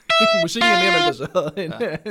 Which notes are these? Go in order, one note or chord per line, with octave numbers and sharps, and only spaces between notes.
E5
F4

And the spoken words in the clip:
Musikken er mere malbaseret end ja.